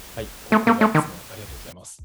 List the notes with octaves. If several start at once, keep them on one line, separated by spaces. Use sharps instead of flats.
A3
A#3
A3
D#3